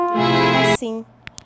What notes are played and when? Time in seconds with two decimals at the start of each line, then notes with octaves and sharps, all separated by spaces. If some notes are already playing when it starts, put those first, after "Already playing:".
Already playing: F4
0.15 C3 F3 A3 E4 G#4